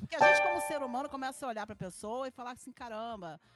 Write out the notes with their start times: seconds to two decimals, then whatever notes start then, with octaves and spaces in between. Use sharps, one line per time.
0.21 D5 G5 A5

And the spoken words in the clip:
Porque a gente, como ser humano, começa a olhar pra pessoa e falar assim, caramba,